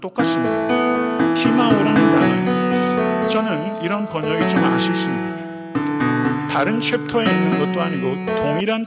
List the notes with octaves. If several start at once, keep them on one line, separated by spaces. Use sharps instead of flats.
E3
A3
B3
A3
E3
D3
D3
E3
F#3
B3
B3
A3
A3
A3
F#3
E3
D3
B2
D3
F#3
F#3
A3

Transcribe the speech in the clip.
똑같습니다. 티마오라는 단어예요. 저는 이런 번역이 좀 아쉽습니다. 다른 챕터에 있는 것도 아니고 동일한